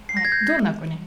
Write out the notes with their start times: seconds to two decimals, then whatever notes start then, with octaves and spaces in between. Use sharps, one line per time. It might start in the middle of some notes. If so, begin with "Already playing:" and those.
0.09 C7
0.17 A#6
0.25 G#6
0.32 G6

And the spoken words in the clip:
はい、どんな国？